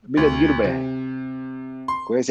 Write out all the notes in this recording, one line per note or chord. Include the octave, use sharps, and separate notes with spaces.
D2
C3
C6